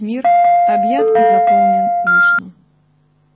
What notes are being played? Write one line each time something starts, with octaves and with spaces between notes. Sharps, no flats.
F5
F5
A4
F5
F5
F6